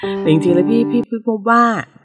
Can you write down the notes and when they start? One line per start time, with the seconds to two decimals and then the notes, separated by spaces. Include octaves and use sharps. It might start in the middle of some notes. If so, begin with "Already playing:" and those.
0.03 G3
0.25 D4
0.47 D3
0.68 G4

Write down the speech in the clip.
แต่จริงๆแล้วพี่พี่พี่พบว่า